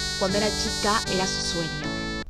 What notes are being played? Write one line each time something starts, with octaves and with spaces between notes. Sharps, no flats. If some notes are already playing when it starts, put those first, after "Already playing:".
Already playing: D3 G3 D4 F#4
E2 D3 G3 D4 E4
F#4
D3 G3 B3 G4
G4
A2 E3 A3 C#4 E4 A4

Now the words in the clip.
cuando era chica era su sueño.